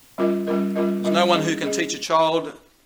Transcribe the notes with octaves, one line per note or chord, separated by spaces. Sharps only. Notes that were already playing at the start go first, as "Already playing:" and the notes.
G3 C#4 F4 A#4 D#5
G3 C#4 F4 A#4 D#5
G3 C#4 F4 A#4 D#5
G3 C#4 F4 A#4 D#5
C#4 G#4 D#5
C#4 G#4 D#5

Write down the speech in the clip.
There's no one who can teach a child